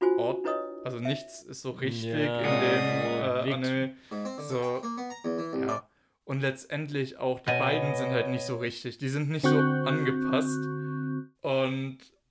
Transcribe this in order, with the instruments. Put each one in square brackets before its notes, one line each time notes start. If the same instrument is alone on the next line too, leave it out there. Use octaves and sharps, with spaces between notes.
[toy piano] D4 F4 F#4 C5 G#5
D4 E4 B4 C#5 D#5 D#6
E5
[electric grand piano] G#3 C#4 [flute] D5 [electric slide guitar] D#5 F#5 [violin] D#6
[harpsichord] G#2
C4
D3
A4
G5
A#3
B3
A#5
E2
E3
C2
D5
[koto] B2 [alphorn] B3 [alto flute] C#5 [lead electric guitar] D#5 G#5
[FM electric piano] D3 C4 F#4 C#6 F#6 G6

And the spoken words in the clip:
odd. Also nichts ist so richtig Ja, in dem so äh, Anime. So, ja. Und letztendlich auch, die beiden sind halt nicht so richtig. Die sind nicht so angepasst. Und